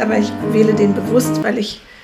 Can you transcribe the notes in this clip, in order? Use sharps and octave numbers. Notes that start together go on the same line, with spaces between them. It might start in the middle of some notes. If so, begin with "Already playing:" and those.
Already playing: A#3 B3
G2
D#3 G#3
G2
D#3 G#3
D#4